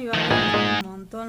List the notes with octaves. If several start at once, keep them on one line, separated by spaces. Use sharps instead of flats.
D#3 F3
A#1 G#2 D#3 E3 G#4
A#2 G#3